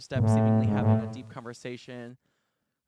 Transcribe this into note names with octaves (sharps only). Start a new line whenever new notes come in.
A#2
A2
G#2
A2